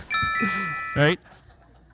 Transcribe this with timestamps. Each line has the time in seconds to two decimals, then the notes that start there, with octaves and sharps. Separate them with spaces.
0.11 E6 A6 D7
0.35 B6 D#7